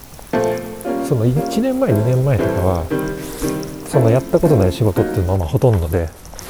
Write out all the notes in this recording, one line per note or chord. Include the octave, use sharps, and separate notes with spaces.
A#2 F3 A3
G3 A#3 C#4 F4
G3 A#3 C#4 F4
A2 E3 G3 C4
A2 E3 G3 C4
C3 D#3 G3
C3 D#3 G3
C#3 F3 A3 C4 E4
C#3 F3 A3 C4 E4
F#3 A#3 D#4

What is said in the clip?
その1年前2年前とかは そのやったことない仕事っていうのはまあほとんどで